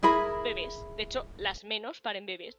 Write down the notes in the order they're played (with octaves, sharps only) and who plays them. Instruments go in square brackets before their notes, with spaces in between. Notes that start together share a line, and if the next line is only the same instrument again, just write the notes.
[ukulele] E4 G#4 A#4 B5